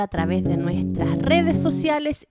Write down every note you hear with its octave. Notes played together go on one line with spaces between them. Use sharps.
F#2
C#3 E3
F#2
C#3 E3
F#2
C#3 F#3